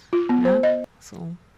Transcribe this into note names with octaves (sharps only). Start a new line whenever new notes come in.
F4
B3
C5
D#5